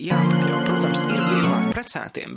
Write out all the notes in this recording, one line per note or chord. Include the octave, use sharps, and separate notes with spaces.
D3 F3 A#3 C#4 B5
C6
F#6
F6
E6
D#6
D6
B2 F#3 A3 C#4 C#6